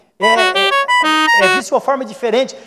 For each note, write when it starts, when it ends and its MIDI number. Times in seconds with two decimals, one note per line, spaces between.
0.23 0.34 83
0.37 0.49 66
0.55 0.69 67
0.71 0.82 73
0.88 1.00 83
1.04 1.26 63
1.27 1.41 82
1.41 1.57 66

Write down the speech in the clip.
é, é, é visto de uma forma diferente.